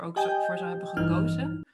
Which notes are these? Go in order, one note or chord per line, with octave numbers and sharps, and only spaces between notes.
G4 D#5 G5 G#5 G6
A1 G2 E3 F3 D#4 F6